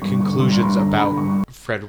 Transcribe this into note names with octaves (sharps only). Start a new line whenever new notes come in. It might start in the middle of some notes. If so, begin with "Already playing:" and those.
G2 C#6
D3 C#6
G2 C6
A#5
G2 B5
D3 A#5
D3 B5
G2 C#6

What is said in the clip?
conclusions about Fred